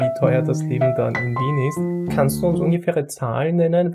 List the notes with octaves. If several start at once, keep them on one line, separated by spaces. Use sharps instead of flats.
E5
D#3
E5
B6
C6
F3
D2
F3